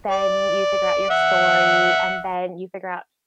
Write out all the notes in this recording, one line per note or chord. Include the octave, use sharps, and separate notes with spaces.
D5
E5 F#5